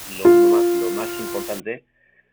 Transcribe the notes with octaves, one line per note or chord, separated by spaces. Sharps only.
F4